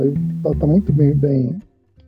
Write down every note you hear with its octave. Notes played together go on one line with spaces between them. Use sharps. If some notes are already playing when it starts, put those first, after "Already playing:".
Already playing: B3
E3
D2
C#3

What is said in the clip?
tá, tá, muito bem, bem,